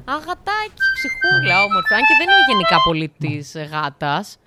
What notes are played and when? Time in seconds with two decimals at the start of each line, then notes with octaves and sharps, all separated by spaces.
0.80 G6
0.97 C7
1.21 G6
1.46 D7
1.71 E6
1.85 A6
2.01 A5
2.27 G5
2.49 C6
2.62 E5
2.75 C6